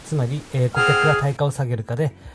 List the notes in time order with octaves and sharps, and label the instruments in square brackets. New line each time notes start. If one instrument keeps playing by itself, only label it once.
[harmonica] C4 F#5 F6 [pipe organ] G#4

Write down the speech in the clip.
つまり、えー、顧客が対価を下げるかで、